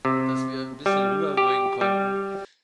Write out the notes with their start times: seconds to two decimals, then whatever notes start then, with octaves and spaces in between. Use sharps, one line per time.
0.05 C3
0.86 G3
1.37 G4
1.81 G3